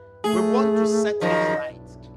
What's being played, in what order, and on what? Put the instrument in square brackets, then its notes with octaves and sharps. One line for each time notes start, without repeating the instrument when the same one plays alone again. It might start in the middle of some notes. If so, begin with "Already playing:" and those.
[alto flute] A3 [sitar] G#4
[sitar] F#2 D#3 F3 [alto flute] D#5